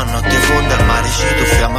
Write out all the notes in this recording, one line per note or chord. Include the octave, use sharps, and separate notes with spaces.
D3 C#4 F4 D5 B5
G#2 G3
D4 D#4 A#4 C5 G#6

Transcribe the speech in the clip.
a notte fonda al mare ci tuffiamo